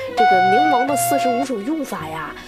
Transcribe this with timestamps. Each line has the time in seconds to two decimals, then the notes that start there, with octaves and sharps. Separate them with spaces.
0.17 F#5
0.88 F5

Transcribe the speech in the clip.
这个柠檬的四十五种用法呀，